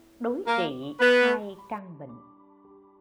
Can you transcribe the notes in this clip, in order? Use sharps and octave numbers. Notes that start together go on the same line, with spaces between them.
A#3 A#4
B3 B4